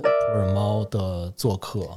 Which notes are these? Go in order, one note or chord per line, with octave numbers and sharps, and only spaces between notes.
A#4 D5 E5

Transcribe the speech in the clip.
普洱猫的做客。